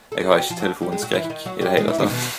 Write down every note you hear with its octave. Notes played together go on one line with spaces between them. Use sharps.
A4
G#4
G4
F#4
F3 F4
F#3 F#4
G3 G4
G#3 G#4
F#3 F#4
E3 E4
E4
D#3 D#4
F#3 F#4
G3 G4
G#3 G#4
E3 E4
D#3 D#4
B2 B3